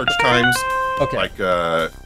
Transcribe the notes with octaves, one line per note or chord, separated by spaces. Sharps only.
F5
A#4
F4
F#5
C5